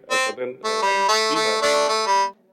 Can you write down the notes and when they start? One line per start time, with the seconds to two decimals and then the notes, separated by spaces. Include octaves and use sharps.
0.11 C4
0.65 A3
0.82 G3
1.09 A3
1.35 A3
1.62 A3 D4
1.89 A3
2.07 G3